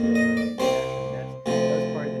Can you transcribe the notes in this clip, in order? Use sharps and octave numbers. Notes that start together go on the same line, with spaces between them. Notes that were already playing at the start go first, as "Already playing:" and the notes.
Already playing: F2 D#3 A#3
D#5
D5
C2 C3 G3 C4 C5
D2 C3 F3